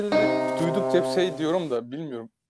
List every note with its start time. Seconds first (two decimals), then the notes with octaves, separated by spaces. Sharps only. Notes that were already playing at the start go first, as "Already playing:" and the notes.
0.12 C3 D#4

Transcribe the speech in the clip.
şeyleri duydukça hep şey diyorum da bilmiyorum.